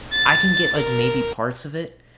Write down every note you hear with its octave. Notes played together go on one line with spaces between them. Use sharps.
A6
A#4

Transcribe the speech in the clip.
I can get like maybe parts of it,